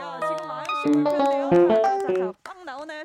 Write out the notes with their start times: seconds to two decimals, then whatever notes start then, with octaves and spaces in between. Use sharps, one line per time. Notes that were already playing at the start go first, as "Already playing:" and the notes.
0.22 D#5
0.69 D#6
0.85 D3
1.05 D4
1.19 C#4
1.52 F3
1.70 A3
1.84 G4
2.09 F#3